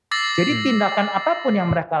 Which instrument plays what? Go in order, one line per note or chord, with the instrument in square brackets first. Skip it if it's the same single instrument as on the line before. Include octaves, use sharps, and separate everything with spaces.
[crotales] D6 E6 A6 A#6 C7 F#7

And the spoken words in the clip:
Jadi Hmm. tindakan apa pun yang mereka